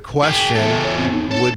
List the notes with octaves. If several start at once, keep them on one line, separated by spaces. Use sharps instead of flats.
G#4 G5
E2 A4 E5
C#5
C4
D#4
A4 C#5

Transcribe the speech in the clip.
question would